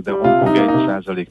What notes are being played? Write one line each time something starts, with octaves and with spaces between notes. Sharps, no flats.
G3
C3 F4
C3
D#4
A#3
D#4
C3